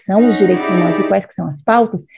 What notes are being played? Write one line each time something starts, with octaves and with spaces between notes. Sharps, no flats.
C#4 D#4 F#5
D#4 E4 G4 G#4 D5 E5